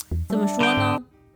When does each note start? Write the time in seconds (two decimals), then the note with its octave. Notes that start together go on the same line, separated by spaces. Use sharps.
0.12 E2
0.30 G3 D4 E5
0.61 D3 G5
0.77 G#2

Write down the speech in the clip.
怎么说呢？